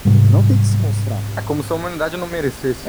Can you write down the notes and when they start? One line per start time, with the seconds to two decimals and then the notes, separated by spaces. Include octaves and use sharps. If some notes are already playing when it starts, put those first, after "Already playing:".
0.05 G#2 C3 F#3 G3